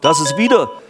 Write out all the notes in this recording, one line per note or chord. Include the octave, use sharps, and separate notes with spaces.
B5
C#5
B5